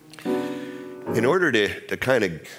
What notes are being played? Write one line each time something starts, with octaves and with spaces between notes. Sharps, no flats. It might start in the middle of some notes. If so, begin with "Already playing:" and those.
Already playing: D#3
C#3 F#3 B3 D4
A#2 F3 G#3 C#4